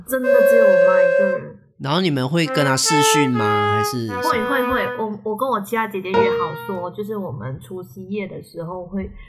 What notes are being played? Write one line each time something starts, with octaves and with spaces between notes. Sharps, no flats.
C5 C#5
C4
A4
G#4
B3
A#4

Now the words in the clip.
真的只有我妈一个人。然后你们会跟他试训吗？还是会会会？我我跟我其他姐姐约好说，就是我们除夕夜的时候会